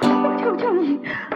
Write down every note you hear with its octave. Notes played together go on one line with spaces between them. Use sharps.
G3 B3 D4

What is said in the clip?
我求求你！